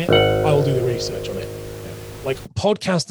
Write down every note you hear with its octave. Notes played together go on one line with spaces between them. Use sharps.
G#1 F#5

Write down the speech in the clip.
it, I will do the research on it. Like podcast